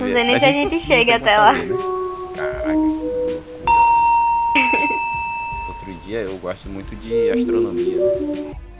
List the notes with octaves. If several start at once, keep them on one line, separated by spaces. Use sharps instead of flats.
G5
G4
F#4
D#5
D#4
B4
A#5
E7
A#4
B3
F4
F4
F#4
D5
D4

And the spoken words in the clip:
Não sei nem se a gente não chega até lá. saber, né? Caraca, que loucura, velho. Outro dia eu gosto muito de astronomia, né?